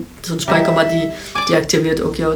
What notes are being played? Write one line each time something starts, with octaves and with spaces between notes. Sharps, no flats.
G3 D#4 E5
D5 G#5 D6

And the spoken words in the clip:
zo'n spijkermat die, die activeert ook jou.